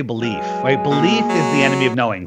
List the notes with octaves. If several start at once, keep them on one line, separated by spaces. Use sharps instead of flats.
F#3 G#3 B4 F6
B2 A#3
F#3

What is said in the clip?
belief, right? Belief is the enemy of knowing.